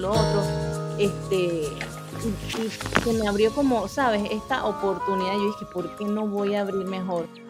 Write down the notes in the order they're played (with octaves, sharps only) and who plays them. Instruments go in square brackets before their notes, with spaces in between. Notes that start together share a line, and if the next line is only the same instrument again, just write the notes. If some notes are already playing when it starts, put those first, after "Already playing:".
[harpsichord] D#3 D#4 G#4 A4 B4
[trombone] D3
A3
D4
B4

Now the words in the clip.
lo otro. Este, y, que me abrió como, ¿sabes? Esta oportunidad. Yo dije, ¿por qué no voy a abrir mejor